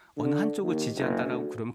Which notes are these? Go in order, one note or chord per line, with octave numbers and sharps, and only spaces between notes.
D3
D#2
F#1
D2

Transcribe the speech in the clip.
어느 한쪽을 지지한다라고 그러면